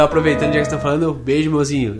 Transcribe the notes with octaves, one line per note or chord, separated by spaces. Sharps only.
E2 B4
D#5
B2 F#3 A3
E5
C2 D#5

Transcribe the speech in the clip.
Ah, aproveitando já que estão falando, beijo, meuzinho.